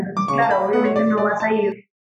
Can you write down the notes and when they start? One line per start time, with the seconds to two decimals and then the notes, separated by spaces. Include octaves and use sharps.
0.17 D6
0.28 C#3 C#6
0.42 A5
0.51 B5
0.73 B3 F#5
0.85 C#5
0.96 D5
1.18 D5
1.40 A5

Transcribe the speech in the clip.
Entonces, claro, obviamente no vas a ir